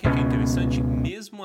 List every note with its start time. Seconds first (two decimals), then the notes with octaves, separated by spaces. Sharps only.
0.04 C#2 B2 B3 C#4